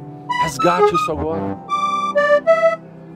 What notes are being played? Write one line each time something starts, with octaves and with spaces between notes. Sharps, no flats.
B5
E6
G#4
D#6
E2
G2
D6
D5
E5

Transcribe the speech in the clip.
Resgate isso agora.